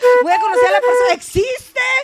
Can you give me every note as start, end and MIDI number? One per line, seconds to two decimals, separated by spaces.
0.03 0.21 71
0.31 0.54 81
0.55 0.65 71
0.70 0.79 74
0.82 1.07 71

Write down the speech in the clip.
¿Voy a conocer a la persona? ¿Existe